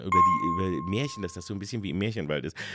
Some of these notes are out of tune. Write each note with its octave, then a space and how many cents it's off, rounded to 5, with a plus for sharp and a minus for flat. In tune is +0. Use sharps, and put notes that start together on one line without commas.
C6 +30